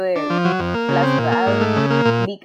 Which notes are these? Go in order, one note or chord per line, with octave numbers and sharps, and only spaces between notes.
D4
F3
F#3
F2
A#3
C#3
C4
A#2
A#3
G#2
A3
C#3
A#3
A#2